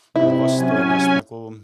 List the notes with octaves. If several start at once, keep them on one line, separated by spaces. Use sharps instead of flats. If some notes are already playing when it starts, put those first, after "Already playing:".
C3 E4
F#3 C#4 G#5